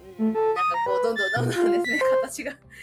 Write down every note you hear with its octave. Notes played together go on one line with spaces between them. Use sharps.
A3
A4
D#6
A#5
B4
A6
B2
F4
B6
C5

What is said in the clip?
なんかこう、どんどんどんどんですね、 形が